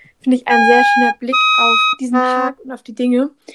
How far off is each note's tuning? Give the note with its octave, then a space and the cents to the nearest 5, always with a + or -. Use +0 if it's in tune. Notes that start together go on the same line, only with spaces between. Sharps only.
G#5 -30
D#6 +30
B3 +45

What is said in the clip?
finde ich, ein sehr schöner Blick auf diesen Tag und auf die Dinge.